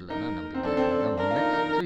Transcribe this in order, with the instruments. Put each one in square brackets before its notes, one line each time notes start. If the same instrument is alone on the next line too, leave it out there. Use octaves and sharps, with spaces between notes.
[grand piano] D#4 [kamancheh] A#4
[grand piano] C4
[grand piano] D4 [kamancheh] A4
[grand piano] C4
D4
[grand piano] D4 [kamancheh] A#4
[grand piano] F4
D#4
D#4